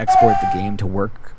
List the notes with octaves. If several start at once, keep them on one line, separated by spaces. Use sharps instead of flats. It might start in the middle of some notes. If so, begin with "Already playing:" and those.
F#5
F5
G5